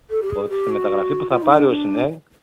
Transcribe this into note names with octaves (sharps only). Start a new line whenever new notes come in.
A4
G4
G#4
G4
F#4
F4
D#4
D4
D4